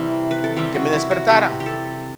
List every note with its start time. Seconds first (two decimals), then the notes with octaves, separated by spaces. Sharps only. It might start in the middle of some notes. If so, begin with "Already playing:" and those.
Already playing: C3 E3 G3 C4
0.31 B4
0.44 A4
0.56 C3 E3 G3 C4 G4
0.75 F#4
0.93 E4
1.11 F#4
1.29 C3 E3 G3 C4 G4
1.60 G4
1.66 A4